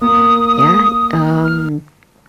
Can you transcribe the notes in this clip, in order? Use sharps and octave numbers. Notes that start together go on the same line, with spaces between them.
A#3 D#6
F6